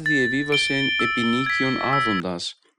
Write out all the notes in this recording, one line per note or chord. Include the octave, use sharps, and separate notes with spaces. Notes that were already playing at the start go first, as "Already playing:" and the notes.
A6
D7 G7
E6
G#6 B6
E6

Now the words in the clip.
διεβίβασεν επινίκιον άδοντας».